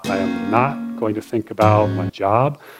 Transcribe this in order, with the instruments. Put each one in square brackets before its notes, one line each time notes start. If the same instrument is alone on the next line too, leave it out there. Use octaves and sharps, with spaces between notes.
[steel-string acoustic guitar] D#3 A#3 C#4
G#2 F#3 C#4